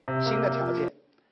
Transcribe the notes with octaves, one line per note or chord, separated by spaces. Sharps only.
C3
A#3
A#3
F3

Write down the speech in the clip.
新的条件。